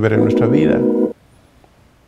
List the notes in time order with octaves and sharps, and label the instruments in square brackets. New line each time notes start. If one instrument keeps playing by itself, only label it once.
[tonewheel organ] A3 B3 D#4 F#4 A#4 B4